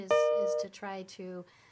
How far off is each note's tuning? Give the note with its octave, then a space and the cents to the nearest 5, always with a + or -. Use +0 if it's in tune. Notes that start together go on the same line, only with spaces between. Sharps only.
A#4 +15 D5 +45